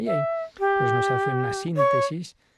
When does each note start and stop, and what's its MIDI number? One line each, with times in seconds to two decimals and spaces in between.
0.07 0.43 76
0.60 1.59 67
1.77 2.04 73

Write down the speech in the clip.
Y ahí pues nos hace una síntesis